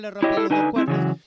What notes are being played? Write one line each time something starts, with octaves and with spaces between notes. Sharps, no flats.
E4 F#4 G4 C#5 D#5
E4 A4
D3 D#4 B4 G#5
C4 E4
C#3 E3 F#3